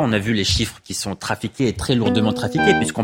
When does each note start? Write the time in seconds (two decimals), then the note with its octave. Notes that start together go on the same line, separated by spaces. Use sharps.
2.06 B3
2.58 D#2 G5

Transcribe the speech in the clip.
on a vu les chiffres qui sont trafiqués et très lourdement trafiqués, puisqu'on